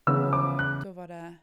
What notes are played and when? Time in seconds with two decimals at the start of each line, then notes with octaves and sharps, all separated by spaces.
0.07 C#3 E3 B3 E6
0.33 D6
0.59 F#6